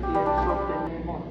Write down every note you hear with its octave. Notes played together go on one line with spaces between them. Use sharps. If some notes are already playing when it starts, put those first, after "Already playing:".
G4
G3
D4
G4
G3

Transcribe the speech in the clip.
pienso tenemos